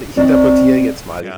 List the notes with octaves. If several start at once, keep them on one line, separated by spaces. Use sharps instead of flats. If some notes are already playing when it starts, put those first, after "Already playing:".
C4 D5 D#5